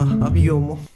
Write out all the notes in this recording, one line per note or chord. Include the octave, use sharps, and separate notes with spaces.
C#3
A3
B2
F2
D3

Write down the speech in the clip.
по объему?